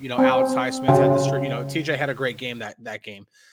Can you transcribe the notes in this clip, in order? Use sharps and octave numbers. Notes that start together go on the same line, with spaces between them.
C4
C#3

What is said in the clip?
You know, Alex Highsmith had the straight. You know, TJ had a great game that that game.